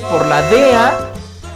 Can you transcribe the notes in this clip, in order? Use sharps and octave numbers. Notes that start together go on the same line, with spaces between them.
F#4 C5 E5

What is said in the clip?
por la DEA